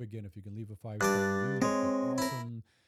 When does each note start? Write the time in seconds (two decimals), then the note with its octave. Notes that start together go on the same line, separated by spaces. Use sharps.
1.01 G2 D4 D5 F#6
1.62 G#3 C4 C#5
2.18 E4 A#4